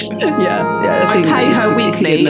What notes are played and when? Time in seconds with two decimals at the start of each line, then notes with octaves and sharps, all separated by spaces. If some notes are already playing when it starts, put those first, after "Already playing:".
Already playing: A1 A2 F3 G#3
0.23 G#4
0.56 A#4
0.90 G#4
1.23 G#4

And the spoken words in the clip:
yeah, yeah. I think pay her it's a good weekly.